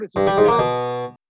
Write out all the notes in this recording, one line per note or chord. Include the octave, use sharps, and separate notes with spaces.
G2
G3
G#2
A#3
B2